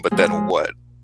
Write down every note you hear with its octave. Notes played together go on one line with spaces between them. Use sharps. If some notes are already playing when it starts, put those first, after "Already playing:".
G#2 F3 G#3 G#4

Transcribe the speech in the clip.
but then what?